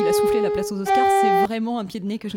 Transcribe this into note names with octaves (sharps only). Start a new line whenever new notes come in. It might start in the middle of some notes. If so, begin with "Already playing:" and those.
Already playing: G#4
G4